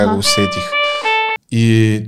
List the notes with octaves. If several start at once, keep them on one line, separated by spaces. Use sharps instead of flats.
D5
D5
A4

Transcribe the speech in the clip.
Аха. го усетих. И